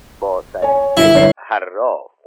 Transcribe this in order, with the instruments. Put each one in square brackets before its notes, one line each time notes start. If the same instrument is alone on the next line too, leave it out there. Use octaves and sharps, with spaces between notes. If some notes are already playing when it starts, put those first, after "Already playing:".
[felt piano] C#5 G#5
[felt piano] G1 [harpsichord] E4
[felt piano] G1 C#5 C7